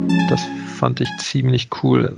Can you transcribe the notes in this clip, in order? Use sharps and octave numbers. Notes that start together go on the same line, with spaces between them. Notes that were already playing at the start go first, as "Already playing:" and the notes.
Already playing: A2 F3 G#3 C#4
A5
G#5
G#5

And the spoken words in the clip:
das fand ich ziemlich cool.